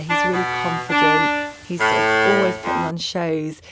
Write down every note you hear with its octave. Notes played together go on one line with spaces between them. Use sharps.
D4
B2
D4
A2
F2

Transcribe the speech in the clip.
He's really confident. He's sort of always putting on shows.